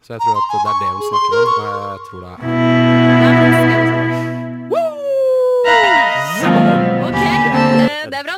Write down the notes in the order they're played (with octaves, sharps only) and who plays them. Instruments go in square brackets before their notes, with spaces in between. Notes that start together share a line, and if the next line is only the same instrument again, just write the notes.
[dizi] A#5
C6
G#5
C#6
G#4
C6
A#4
C#6
[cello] B2 E4
[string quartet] E5 F5 A#5 B5 F#6
D#5
D#3 F3 F#3 G#3 A#3 C4
B2 B3
D#2 D3 G4 G#5 B5
D3 A#3 C4 C5 A5 E6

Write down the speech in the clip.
Så jeg tror at det er det hun snakker om, og jeg tror det er Erna. Det er faktisk Erna Solberg. OK, Det er ikke- eh, det er bra.